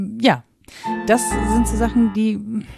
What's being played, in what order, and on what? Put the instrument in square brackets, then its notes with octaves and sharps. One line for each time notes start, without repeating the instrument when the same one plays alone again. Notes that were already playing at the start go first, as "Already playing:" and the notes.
[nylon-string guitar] F3 A3 A#3 [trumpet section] A5
[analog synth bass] A#1 [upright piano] G2 G#4 B6